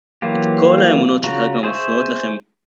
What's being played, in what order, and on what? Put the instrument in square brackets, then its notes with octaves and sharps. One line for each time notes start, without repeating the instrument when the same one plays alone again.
[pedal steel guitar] E3 F#3 A#3 F4 G4
C#3 F4 F#4 A#5
G#4 C5 E5 C#6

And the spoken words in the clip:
את כל האמונות שכרגע מפריעות לכם